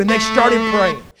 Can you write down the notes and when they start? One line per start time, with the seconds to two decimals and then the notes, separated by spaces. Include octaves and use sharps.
0.08 A3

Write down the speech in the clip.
And they started praying.